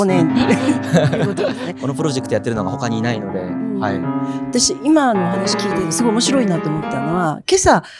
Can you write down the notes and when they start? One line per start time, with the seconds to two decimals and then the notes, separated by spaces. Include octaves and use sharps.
0.08 C#3
0.12 C3
0.29 G#2
0.40 A#2
0.68 C3
1.80 C3
1.98 A#2
2.17 G#2
2.54 C#3
2.73 C#3
2.92 E3
3.10 G3
3.29 F3
3.47 C3
3.85 C3
4.03 C#3
5.15 A#2
5.33 G3
5.45 G#3
5.52 G3
5.71 E3
5.99 F3
6.26 G3
6.54 G#3
6.82 A#3
7.01 G#3